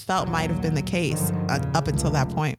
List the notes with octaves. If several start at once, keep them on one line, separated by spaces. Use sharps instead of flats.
A#1 D#2 A#2 F#3
G2 D3 D#3 F3 F#3
E2 A#2 C#3
F1 C#2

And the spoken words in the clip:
felt might have been the case uh, up until that point.